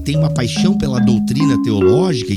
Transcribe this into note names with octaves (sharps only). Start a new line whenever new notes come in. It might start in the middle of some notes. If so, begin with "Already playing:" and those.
Already playing: D#2
D#3
G#3
G#3
C#4
F#4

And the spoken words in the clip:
tem uma paixão pela doutrina teológica e